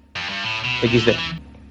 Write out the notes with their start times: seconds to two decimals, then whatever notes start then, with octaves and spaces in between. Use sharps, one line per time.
0.16 F2
0.29 G2
0.43 A2
0.64 B2
0.86 C3
0.97 D3
1.07 E3
1.18 E3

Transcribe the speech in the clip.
XD.